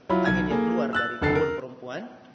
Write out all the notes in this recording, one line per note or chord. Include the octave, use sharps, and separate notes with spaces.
F#3 E4 F4 B5
B1 G#6
A#3 G#4 A4
E6 F#6 A6
F1 D3 A4 A6 C7
A#4